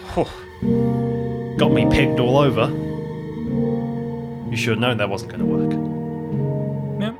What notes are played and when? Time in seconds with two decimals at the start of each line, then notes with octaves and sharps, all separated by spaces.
0.63 C3 G3 A#3
1.57 C3 D#3 G3 A#3 D#4
1.64 C#4
1.72 C4 D#4
2.52 D#3 G#3
3.37 A#3
3.47 C#3 G3 A#3 C4
4.42 A#2 G#3
5.37 D#3 G3 A#3
6.32 C#3 G#3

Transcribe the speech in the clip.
whew, got me pegged all over, you should have known that wasn't going to work. Yeah,